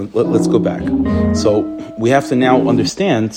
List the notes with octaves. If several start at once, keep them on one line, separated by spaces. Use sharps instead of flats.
F3 C#4 D#4 E4 F#4 B4
D#2 G3 C4 C#4
F2 G#3 A#3 D#5 C6 A#6
D#4 E5
E3 C4 C#4 G4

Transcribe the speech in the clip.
let, us go back. So we have to now understand.